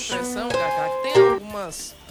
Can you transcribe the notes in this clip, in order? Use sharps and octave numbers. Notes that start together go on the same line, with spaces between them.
B3
C5 G#5
A#3 G4 A#4